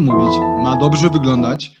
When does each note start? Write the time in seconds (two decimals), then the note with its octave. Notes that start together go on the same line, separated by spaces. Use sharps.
0.10 F2 E3 B3 E4 C6
0.26 B5
0.42 A5
0.57 A5
0.73 G#5
1.37 E3 B3 E4